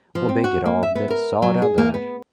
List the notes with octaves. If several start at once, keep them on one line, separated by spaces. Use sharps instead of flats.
F3
C4
F#4
A#3
E5
B3
A#4
F#3
G#4
A#3
B3